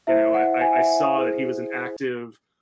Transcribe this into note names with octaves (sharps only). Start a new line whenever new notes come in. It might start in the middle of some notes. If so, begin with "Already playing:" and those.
E4 C5 E5
F#5
G#5
E5
D#6
E4 G#4 C5